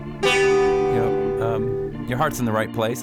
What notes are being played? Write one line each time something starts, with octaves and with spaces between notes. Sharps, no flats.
B3 G4